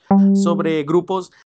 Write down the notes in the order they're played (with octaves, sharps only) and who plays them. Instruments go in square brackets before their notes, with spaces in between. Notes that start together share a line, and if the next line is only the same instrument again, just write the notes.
[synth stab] G3